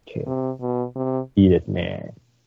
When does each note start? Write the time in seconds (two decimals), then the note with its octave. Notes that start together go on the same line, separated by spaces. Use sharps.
0.27 C3
0.61 B2
0.96 C3